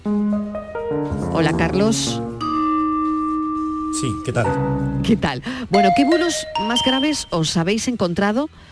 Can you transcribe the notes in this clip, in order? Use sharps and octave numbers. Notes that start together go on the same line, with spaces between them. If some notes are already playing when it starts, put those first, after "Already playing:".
G#3
D#5
D#5
A#4
D3
C#2
F2
E3
D#2
C#3
A#2
D#4 D6
C2 C#3 B4 A5 A#5
F5
D#5
A#5
G7